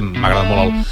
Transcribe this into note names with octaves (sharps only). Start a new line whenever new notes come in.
B2
A4 E5
A3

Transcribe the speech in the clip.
m'agrada molt el,